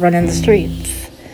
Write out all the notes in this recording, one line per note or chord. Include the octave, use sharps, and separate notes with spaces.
A#1 F2 E3 C4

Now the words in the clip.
running the streets,